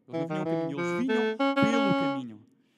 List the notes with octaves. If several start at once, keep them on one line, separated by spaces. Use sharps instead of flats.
E3
D#3
E3
F3
A3
C#4
C#4
C#4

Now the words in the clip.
Eles não vinham ao caminho, eles vinham pelo caminho.